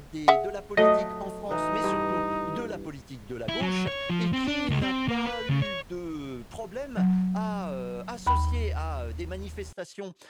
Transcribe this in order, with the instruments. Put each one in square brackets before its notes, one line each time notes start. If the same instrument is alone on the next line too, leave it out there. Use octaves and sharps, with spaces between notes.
[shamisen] G#4 E5 F#5
[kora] F#3 A3 [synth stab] D#5
[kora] E3 [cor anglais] D#4
[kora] G2
[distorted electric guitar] E4
F#3
C#5
F3
C4
D4
C#2
C4
A#3
B4
C#3
C#5
[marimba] F#3
D#2 B5